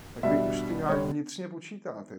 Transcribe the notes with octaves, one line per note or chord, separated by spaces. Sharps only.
B2 G3 D4 E5
D3 G3 C#5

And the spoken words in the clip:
tak vy už s tím nějak vnitřně počítáte.